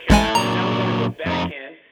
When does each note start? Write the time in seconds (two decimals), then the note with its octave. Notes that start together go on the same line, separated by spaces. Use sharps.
0.10 A1 G#3 E4 A4 G#5
0.35 A#2 F#3 D4 A#5
1.26 F2 D#4